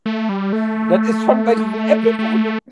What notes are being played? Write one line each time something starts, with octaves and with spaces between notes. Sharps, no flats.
A3
G3
A3
A3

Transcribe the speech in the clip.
Das ist schon bei diesen Apple-Produkten.